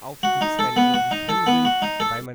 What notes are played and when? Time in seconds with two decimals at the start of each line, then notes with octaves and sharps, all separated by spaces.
0.23 F#4
0.41 D#4
0.59 A4
0.76 B3
0.94 F#4
1.11 D#4
1.29 A4
1.47 B3
1.65 F#4
1.82 D#4
2.00 A4